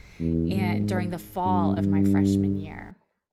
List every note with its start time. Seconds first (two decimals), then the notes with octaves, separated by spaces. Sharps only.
0.20 E2
0.51 G#2
1.45 G2
1.77 G2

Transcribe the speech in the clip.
and during the fall of my freshman year.